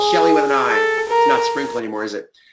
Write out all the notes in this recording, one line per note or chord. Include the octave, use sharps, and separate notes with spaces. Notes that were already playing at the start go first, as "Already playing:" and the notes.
Already playing: G#4
A4
A#4